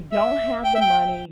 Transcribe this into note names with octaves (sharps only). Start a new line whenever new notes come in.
E5
G5
E5
G5